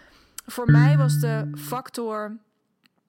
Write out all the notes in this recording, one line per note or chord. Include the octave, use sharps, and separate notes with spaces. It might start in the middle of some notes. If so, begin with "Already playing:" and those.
D3